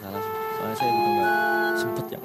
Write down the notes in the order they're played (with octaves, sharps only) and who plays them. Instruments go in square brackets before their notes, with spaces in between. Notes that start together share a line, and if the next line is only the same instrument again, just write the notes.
[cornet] A4
[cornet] G#3 [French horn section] F4 [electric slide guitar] G#5
[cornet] A3 [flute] F#6